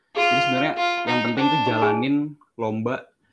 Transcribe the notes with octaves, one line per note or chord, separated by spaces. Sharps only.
F4 G#4
F4
D#4
D4 C5
D#4 D#5
G#4 G#5